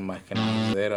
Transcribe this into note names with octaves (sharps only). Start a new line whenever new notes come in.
A2